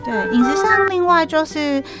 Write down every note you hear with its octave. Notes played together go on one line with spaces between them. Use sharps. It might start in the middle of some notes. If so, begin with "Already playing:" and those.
A#5
A4 A5 G6
G4 G5 E6
G4 G5 A#6